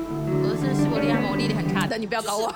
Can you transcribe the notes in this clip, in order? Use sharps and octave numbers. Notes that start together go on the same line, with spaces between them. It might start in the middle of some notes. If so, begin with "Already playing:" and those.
Already playing: E4
D2
D3 F#3
E2
D3 G3
E2 D4
D3 G3 C#4
E2 B3
D3 G3
E2
D3 G3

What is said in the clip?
俄罗斯是西伯利亚吗？我地理很差的，你不要搞我。